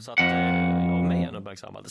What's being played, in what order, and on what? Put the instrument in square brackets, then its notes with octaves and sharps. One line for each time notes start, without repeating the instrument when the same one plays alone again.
[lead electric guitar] F2 F#5